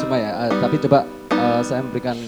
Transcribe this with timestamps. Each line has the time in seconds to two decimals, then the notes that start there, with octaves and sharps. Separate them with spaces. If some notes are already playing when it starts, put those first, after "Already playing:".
Already playing: G3 C4 D#4
0.50 G3 B3 D#4
1.31 G3 B3 D#4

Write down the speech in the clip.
semua ya, Eh, tapi coba eh, saya memberikan